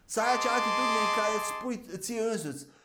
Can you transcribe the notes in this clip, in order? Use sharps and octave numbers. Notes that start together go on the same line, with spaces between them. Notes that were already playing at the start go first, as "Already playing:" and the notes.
G#4 D#5 A5 C6 D6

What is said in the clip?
Să ai acea atitudine în care îți spui ție însuți,